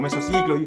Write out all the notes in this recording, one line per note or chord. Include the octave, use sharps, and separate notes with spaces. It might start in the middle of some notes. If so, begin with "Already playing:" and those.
Already playing: F#4 B4
D4 D5
F#4 F#5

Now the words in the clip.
mesociclo y